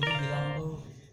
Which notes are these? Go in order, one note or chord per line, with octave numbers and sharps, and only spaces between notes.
A#4 C5 D5 F5 A#5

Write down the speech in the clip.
tuh bilang tuh